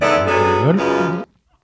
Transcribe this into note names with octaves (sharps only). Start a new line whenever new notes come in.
G#2 E3 B3 A4 D5
F#3 G#3 B3 D4 G#4 A4
F#2 C#3 G#3 B3 F4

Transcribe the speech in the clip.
de là où ils veulent. Mhm.